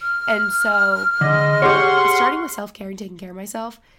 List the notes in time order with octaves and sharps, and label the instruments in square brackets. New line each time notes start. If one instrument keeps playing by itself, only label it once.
[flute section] F6
[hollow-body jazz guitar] D3 [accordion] G#3 D#5
[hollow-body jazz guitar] G4 G#4 C#5 [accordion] F#5 C6 C#6